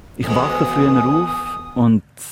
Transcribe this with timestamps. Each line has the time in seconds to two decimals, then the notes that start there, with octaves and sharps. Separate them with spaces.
0.24 F2 B2 E3 G#3 B3 G#5 D#6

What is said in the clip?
ich wache früher auf und